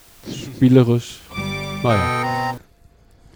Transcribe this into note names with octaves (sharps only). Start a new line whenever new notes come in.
G1 G3 D6
B2 A4 D#5 G5
C4 A#5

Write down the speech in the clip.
Spielerisch, naja.